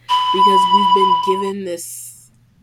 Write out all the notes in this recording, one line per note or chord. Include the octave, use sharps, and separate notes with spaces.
B5